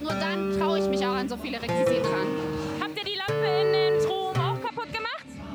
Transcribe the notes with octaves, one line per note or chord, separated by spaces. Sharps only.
G3
F3
E3
D#3
D3
C3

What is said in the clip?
Nur dann traue ich mich auch an so viele Requisiten ran. Habt ihr die Lampe in den Strom auch kaputt gemacht?